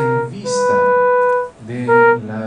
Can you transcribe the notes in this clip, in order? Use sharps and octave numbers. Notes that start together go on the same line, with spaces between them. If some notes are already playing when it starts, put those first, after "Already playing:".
Already playing: A#4
B4
A#4